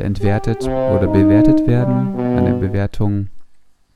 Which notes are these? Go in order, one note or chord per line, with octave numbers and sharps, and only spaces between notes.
G4
C3
D#4
G3
B2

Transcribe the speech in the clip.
entwertet oder bewertet werden, eine Bewertung,